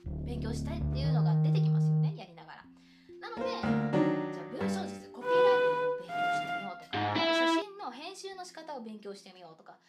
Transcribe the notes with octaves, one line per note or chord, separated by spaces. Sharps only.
D1
D2
D#3
A#3 C5
D2 A#3
D#3 F#3 D4
G2
B4
F5
G#2
E4 E5